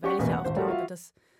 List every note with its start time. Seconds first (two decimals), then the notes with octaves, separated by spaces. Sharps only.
0.03 C#4 G4 D5 F#5 C#6
0.19 A1 E2 B2 A#3 B4
0.32 F#5
0.45 D#1 G#1 C5
0.56 G3 A3 F#4 A4 A#4 C#5
0.68 F4 F#4 E5 F5